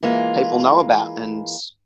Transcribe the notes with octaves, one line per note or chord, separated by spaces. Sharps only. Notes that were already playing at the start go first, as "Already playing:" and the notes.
E3 G#3 A#3 F4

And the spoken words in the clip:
people know about and